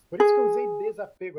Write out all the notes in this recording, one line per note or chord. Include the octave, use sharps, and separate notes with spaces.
G#4